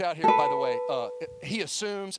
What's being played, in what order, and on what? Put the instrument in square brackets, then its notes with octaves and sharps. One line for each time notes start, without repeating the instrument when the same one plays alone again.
[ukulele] A4 B4